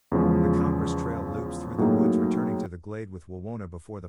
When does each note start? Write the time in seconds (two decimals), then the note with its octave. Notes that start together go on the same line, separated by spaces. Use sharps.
0.12 E2 C#3 F3 G#3
1.78 A2 F#3 A#3 D#4 G#4